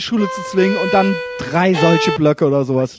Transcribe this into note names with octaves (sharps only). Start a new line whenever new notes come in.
C5
B4
A4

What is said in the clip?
Schule zu zwingen und dann drei solche Blöcke oder sowas.